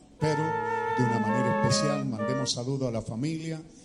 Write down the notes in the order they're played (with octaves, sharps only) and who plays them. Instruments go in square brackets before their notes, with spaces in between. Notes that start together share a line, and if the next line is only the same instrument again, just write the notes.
[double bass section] A2 [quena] A4 [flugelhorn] A#4
[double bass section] G#3
[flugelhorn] C#5
[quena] D#5
[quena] A#4 [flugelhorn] D5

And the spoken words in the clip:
Pero de una manera especial mandemos saludo a la familia,